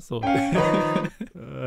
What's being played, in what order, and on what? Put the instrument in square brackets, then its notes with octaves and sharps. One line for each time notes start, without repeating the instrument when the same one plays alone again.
[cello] C#4 [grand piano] F5 G5
[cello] D#3 F3 [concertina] D#4 [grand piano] B4 C#5 D#5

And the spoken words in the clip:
So.